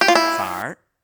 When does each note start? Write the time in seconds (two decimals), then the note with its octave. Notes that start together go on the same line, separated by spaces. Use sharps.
0.01 G4
0.08 F4
0.15 E4